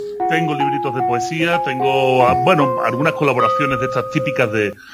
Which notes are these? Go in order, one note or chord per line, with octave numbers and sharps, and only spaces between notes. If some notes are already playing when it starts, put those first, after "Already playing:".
Already playing: G#4
F4 F#5
F4 G#5
F4 F#5
C5
G#5
G#4 F#5
F4 F#5
C5 C6
C5
C5 D#6
C5
C5